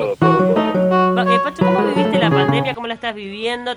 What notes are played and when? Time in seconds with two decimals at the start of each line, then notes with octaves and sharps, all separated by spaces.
0.22 E3 F#4
0.39 F#3
0.56 A3 D#4
0.74 F#3
0.91 F#4
1.26 C#5
1.61 F#3 B4
1.78 G#3
1.96 F#3 A4
2.05 A3
2.14 F#3
2.22 E3
2.31 C#3 G#4
2.48 C#3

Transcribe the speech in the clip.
todo, todo, todo, todo. Va- eh, Pacho, ¿cómo viviste la pandemia? ¿Cómo la estás viviendo?